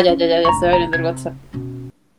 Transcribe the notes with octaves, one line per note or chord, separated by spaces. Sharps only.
C#4
F1 A#1 A#5 C#6
A#5
C3 G#6
B2 C#4